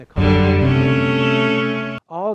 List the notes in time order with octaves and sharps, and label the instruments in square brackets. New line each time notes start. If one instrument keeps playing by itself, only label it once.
[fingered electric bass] F#2 [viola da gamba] D3 G3
[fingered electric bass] C3 [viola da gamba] A3 C#4